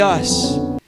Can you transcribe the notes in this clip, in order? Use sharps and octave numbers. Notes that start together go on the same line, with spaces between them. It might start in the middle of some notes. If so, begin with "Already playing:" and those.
Already playing: D3
F2
B3
F2
B3
C#4
D3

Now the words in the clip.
us